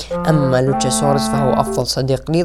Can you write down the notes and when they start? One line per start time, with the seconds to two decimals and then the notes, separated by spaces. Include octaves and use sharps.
0.10 F3 C5
0.42 C5
0.67 G3
0.73 A3 G5
1.04 G5
1.35 F5
1.67 G4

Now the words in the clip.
أما لوتشاسورس فهو أفضل صديق لي.